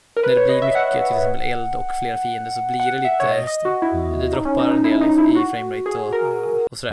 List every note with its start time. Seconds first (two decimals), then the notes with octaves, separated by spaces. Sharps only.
0.17 A#4
0.23 B4
0.37 C#5
0.49 D#5
0.62 E5
0.75 F#5
2.80 F#5
3.05 E5
3.20 C#5
3.31 D#5
3.47 D#5
3.65 F#4
3.82 E4
4.33 D#4
4.45 C#4
4.59 D#4
4.71 D#4
4.84 E4
5.01 D#4
5.18 E4
5.35 F#4
5.86 G#4
6.13 A#4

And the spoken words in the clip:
när det blir mycket, till exempel eld och flera fiender, så blir det lite... ja, just det. Mm. det droppar en del i, i framerate och, Ah. och sådär.